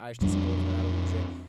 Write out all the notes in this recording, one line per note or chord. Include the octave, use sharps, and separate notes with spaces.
F2 G3 D4